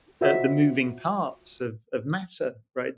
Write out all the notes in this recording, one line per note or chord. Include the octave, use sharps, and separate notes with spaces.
F4 F#4 C5 D#5 E5